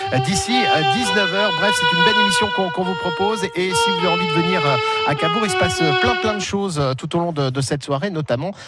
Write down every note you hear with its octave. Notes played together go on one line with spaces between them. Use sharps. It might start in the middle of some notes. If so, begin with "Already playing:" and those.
Already playing: G4
G4
B4
B4
A#4
A#4
A4
G#4
F#4
F#4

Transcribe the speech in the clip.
d'ici 19h. Bref, c'est une belle émission qu'on vous propose. Et si vous avez envie de venir euh, à Cabourg, il se passe plein plein de choses euh, tout au long de, cette soirée, notamment